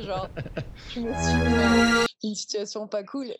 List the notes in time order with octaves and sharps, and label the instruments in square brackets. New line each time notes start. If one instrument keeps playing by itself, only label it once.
[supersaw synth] E2 G#5
A#3 F6 B6